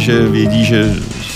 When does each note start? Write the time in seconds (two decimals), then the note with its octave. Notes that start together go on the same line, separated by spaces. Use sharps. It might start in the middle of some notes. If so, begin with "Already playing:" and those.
Already playing: D#2 D3 A3
0.13 G4
0.46 D#5